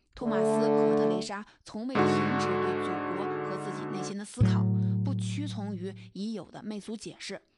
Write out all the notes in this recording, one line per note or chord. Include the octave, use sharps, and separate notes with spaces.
D3 A3
G#2 D3 F#4
A2 F#3